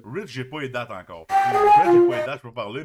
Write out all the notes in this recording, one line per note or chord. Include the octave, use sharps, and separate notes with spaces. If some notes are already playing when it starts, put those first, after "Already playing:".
G5
G#4
G#5
F4
D#5